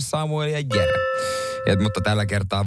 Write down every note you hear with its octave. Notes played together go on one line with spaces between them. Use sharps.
C5 E6 A6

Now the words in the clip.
Samuel ja Jere. Ja, mutta tällä kertaa